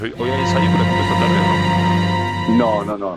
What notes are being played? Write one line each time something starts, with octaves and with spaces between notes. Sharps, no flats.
G1 F#2 F3 A#5 B5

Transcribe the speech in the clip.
¿Hoy, hoy hay ensayo, por ejemplo, esta tarde o no? No, no, no.